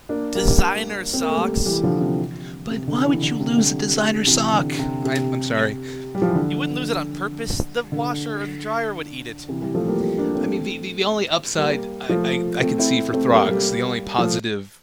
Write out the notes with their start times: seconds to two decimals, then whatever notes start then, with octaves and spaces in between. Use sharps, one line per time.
0.09 A#3 D4
0.35 G3 A#3
1.13 C4
1.21 A#3
1.30 A3
1.37 G3 A#3
1.66 E3 G3
1.83 D3 F3
2.00 C3 E3
2.70 C3
2.88 D3
3.04 C3 E3
3.22 D3
3.40 C3
3.57 D3
4.27 C3 E3
4.53 D3
4.79 C3
5.05 C3
6.15 G3
6.22 F3
6.29 E3
6.35 D3
7.92 D3
9.48 C3 E3
9.61 E3 G3
9.74 F3 A3
9.88 G3 A#3
10.01 G3 A#3
10.18 A#3 D4
10.35 A3 C4
11.57 G3 A#3
12.09 F3 A3
12.61 A3 C4
12.79 C4 E4
13.13 A3 C4
13.31 G3 A#3
13.49 G3 A#3
14.18 F3 A3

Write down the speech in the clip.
Designer socks. But why would you lose a designer sock? I, I'm sorry. You wouldn't lose it on purpose. The washer or the dryer would eat it. I mean, the, the, the only upside I, I, I can see for Throx, the only positive